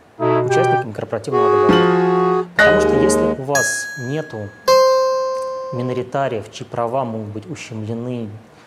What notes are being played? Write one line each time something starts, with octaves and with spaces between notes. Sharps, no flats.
B2 A3 D#4 E4
B2 G4 G5
F#4 G#4
F3 F#7
D#2 G#3 D#5 F#6 A#6
G#5
C5